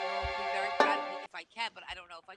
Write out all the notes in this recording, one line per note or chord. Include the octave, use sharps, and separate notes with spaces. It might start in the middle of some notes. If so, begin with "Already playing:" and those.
Already playing: G4 C#5 F5 A5
D4